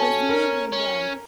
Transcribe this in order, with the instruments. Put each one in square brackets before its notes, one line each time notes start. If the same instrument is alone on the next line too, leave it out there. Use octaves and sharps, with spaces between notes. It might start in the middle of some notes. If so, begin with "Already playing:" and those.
Already playing: [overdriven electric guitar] C#4 [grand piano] F#4 A4 G#5 A5
[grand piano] A#4 A#5
[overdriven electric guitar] C#4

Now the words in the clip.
was moving them.